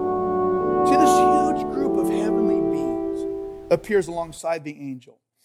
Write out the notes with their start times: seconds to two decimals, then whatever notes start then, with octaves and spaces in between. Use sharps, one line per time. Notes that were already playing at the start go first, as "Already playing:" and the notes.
Already playing: G2 F#3 A3 D4 F#4
0.57 E2 D3 A3
1.74 A2 F#3 A3 E4 G4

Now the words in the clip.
See, this huge group of heavenly beings appears alongside the angel,